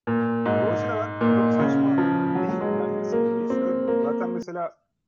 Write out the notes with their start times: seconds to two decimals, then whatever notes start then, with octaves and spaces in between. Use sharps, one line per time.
0.07 A#2
0.46 G#2
1.21 A#2
1.59 C#3
1.98 F3
2.35 F#3
2.49 F#3
2.61 G#3
3.12 A#3
3.50 C4
3.88 A#3